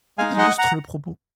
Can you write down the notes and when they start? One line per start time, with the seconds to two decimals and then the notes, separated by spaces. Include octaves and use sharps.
0.18 G#3 D#4 G#4 F5 G#5
0.38 D#5 F#5
0.58 F#5 A#5